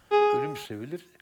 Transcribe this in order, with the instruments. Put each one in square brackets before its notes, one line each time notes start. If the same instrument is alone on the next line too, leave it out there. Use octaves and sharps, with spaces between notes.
[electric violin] G#4